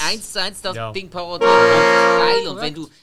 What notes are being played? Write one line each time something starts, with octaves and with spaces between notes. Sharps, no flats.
F3 A#3 C#4 A#4